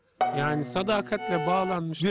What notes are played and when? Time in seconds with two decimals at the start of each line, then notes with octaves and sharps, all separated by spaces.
0.21 B2 F#5
1.16 A4 F#5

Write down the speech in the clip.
Yani sadakatle bağlanmışlar.